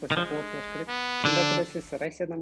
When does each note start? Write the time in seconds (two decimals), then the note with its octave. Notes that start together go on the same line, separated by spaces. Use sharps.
0.12 D#3
0.16 F3 G#3
0.88 B3
1.25 D3 D4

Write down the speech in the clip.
койсок болот болуш керек чындап эле сиз россиядан